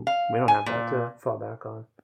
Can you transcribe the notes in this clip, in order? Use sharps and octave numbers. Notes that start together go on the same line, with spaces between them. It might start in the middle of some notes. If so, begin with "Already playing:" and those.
F5
G#5
A#2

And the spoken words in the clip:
we don't have that to fall back on.